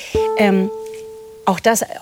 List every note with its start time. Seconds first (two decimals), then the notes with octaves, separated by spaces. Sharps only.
0.15 A4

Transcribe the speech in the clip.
Ähm, auch das,